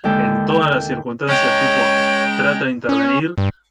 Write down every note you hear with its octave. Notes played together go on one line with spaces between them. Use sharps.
D#2 D3 G#3 A4 G5
G5
G#3 C#4 C#5 G5
C#4
G2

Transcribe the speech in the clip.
En todas las circunstancias el tipo trata de intervenir,